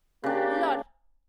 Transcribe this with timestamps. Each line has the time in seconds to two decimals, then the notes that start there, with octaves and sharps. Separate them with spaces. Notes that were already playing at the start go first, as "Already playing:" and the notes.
0.24 C#3 A#3 D4 G4